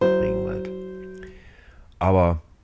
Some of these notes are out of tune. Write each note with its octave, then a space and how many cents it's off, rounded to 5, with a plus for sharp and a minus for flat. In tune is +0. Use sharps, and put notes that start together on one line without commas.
F#3 +25 E4 +0 C5 -15